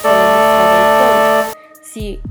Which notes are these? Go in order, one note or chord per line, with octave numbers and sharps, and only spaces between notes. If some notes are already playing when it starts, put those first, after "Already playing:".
A3 A4 D5